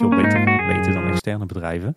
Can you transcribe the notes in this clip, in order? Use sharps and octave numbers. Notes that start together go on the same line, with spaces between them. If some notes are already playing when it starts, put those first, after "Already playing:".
Already playing: A#3
C#4
G#2 D#4
F4
F#4
F#2 G#4
F3